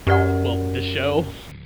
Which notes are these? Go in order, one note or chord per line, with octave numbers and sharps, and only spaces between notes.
F#2 G4 B4 D5 F#5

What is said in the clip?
well this show.